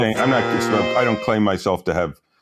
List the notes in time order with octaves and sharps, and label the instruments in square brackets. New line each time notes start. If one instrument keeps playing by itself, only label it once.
[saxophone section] A#2 G4 [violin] B4
[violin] C5 D#5